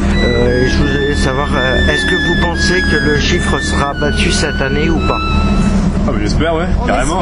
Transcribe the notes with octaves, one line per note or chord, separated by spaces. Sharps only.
B3 B6
G#4
C#4 G#6
E4
D#4
C#4 A6
D#4
E4 A6
F#4
F#4
C#4
D#4
B3
E4
G#6
C#4
A3
B2
C#3
A6
D#3
F#6
A3
G#3
F#4
F#6
G#3
F#3
D#3 E6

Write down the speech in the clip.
Euh, et je voulais savoir, est-ce que vous pensez que le chiffre sera battu cette année ou pas Ah bah j'espère ouais, On carrément.